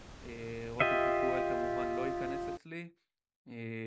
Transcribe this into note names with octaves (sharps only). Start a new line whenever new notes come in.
F4 G4 D#5 E5